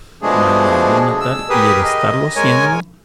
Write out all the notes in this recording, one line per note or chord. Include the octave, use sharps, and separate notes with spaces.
B2 F3 G#3 A3 D4 G#4
E6
G4 G#4 A#4 B4 D#6
D#5
G#3 A#4 C#5 G#5